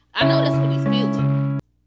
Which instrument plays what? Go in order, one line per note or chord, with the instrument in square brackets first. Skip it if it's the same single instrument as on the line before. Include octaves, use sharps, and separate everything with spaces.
[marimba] C#3 [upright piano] C#4 E4
[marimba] C#3
[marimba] G#3 [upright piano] C#4
[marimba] C#3